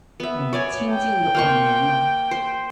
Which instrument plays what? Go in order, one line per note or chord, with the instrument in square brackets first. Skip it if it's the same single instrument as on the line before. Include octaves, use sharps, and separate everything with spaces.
[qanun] B3 E5
C#5 D5 G#5
[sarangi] G5
[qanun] A#3 C5 C#6
C5